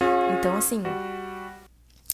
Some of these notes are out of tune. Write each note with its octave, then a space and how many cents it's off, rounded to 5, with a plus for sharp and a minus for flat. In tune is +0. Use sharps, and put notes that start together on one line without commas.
C#4 -30 F4 +40 G#4 +0
G3 +0 F#4 +0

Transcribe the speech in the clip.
Então, assim.